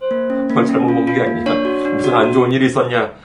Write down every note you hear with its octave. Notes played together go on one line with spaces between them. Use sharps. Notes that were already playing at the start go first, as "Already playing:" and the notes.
Already playing: C5
A#3
C#4
A#3
C#4
F4
F4
A#3
D4 C#5
F#4
D4
F#4
F#4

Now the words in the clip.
뭘 잘못 먹은 게 아니냐. 무슨 안 좋은 일이 있었냐.